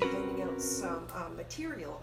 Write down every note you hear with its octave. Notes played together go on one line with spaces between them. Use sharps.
C4 C#4 F#4 A#4 B4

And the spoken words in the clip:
handing out some uh, material